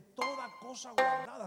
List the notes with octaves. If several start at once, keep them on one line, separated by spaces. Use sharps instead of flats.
C6
C4